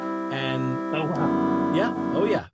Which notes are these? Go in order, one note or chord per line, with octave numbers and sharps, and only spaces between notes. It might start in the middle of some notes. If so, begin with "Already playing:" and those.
Already playing: G3 C4 E4
G3 C4 E4
F#2 D3 G3 B3 E4
F#2 D3 G3 B3 E4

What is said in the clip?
And oh wow, yeah. Oh yeah.